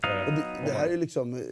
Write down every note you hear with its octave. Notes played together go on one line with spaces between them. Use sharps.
F#3 B3 D#4 D#5 F5